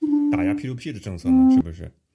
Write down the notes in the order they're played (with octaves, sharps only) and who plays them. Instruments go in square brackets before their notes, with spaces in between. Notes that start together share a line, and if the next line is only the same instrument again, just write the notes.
[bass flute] D#4
D4
C4